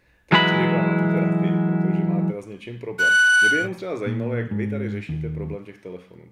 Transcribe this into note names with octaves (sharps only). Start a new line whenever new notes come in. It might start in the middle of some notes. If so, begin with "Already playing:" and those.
E3 F#3 G#3 E4 B4 B5
F#6
A#2
G#2
D#2